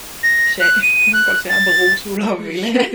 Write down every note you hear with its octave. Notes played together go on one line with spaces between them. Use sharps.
A#6
F#6
D#7
F#6
A6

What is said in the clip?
שקודם כל שהיה ברור שהוא לא הווילן.